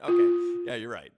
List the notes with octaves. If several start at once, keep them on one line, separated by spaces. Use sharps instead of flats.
F4